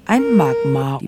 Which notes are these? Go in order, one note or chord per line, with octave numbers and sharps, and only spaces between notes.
A#4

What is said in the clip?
Ein Magma, Die.